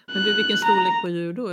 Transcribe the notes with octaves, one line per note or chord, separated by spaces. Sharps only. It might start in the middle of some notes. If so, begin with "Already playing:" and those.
F#6
A#5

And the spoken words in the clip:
Men du, vilken storlek på djur då?